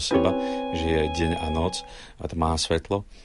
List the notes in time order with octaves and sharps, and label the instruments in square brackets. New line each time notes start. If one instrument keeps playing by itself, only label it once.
[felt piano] C4 [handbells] C#4 E4 G4 [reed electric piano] B4 C#5 [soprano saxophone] G#5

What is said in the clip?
seba, že je deň a noc a má svetlo.